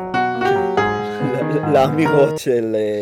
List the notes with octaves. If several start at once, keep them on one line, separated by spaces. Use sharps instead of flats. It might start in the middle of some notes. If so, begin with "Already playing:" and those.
Already playing: F#3
B2 F#4
A#3
F#4
G4
F#3
G#2 G#4
G#2
B3
D#3
G#2
B3
D#3 A#4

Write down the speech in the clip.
כן. לאמירות של,